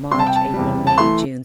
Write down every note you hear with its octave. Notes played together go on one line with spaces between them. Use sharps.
C3 G3 C6
A5
G5
A5
E2 C3 G3
A5
E3 A3 C6